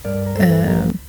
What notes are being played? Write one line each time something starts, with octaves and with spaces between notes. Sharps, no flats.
G2 A#4 D5
A#4
G2 A4 C5
F3 G4 A#4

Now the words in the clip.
eh,